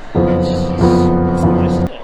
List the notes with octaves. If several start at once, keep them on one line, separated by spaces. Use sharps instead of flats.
F#1 F2 F3 B3
F#1 F2 F3 B3
F#1 F2 F3 B3